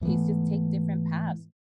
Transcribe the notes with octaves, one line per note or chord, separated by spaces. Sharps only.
G#2 E3 A3 B3